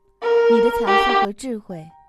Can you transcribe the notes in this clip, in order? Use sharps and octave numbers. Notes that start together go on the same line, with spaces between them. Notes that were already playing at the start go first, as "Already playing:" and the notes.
A#4
G4